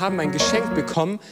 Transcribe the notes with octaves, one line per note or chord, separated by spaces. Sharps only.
F#3
F#3
A#3 C#5
A#3
F#3